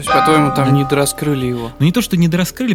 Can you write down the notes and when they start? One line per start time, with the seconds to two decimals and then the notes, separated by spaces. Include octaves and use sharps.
0.07 D4 C5 D#5 G5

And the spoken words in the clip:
есть, по-твоему, там да. не дораскрыли его? Ну, не то, что не дораскрыли,